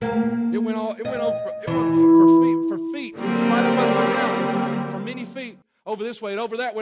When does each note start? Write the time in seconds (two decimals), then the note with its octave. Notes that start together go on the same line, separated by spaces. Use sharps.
0.01 A#3
1.05 D#5
1.67 E3
3.15 D3 F#3 G3 A#3 C4